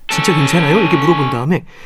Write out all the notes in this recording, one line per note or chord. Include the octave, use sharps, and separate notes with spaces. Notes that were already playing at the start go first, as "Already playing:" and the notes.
C#4 A4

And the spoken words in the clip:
진짜 괜찮아요? 이렇게 물어본 다음에